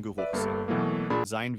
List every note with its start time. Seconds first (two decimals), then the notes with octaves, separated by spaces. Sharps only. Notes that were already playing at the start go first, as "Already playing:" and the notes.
0.18 B4 D5 E5
0.33 G1 G2 A#3 A4
0.68 B2 E3 F#3 A3 A#3
1.10 A#2 D4 G#4 B5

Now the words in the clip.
Geruchssinn. Seien